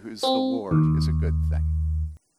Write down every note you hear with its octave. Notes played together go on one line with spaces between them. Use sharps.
C4
D#2